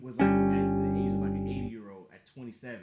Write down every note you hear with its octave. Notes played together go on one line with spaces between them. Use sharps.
G1 G3 C#4